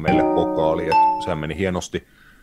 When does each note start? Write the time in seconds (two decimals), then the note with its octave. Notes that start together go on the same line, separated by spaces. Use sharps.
0.08 F#3 D#4 G5
0.92 A5